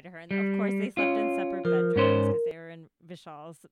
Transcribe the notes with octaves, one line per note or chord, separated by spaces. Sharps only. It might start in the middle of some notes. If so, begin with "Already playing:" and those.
G3
C#4 F4
F3 A#4
G#2 C#4 C5